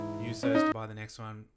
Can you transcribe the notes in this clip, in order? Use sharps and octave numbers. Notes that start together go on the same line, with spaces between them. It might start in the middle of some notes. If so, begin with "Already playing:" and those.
Already playing: G#2 E3 E4
C#4
D#4